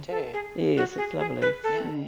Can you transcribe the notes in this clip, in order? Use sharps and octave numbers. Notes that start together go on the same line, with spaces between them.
A4
G#4
F#4
G#4
G#4
B4
A4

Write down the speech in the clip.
it too. yes, it's lovely. Yeah, Mm.